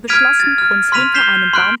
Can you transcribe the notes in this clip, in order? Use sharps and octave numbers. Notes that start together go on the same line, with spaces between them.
F6 G#6 B6 D7 D#7 F7
A6
F6
C6 F6 B6 D#7 F7
G6 B6 C7 E7 F7 G7
C6 F6 F#6 D7